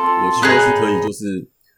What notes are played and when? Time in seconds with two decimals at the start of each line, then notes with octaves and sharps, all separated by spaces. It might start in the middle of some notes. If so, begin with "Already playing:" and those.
Already playing: C4 F4 A4
0.42 B3 D#4 G#4 F#6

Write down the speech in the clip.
我希望是可以，就是、